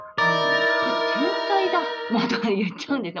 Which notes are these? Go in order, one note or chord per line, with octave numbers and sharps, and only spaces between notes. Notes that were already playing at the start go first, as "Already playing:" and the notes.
D#4 E4 A#4 D5